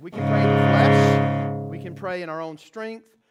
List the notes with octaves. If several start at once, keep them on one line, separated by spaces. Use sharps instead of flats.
G#2 C#3